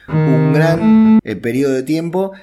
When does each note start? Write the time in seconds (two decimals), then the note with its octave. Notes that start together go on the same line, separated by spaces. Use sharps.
0.10 D#3
0.79 A3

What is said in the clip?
un gran eh, periodo de tiempo.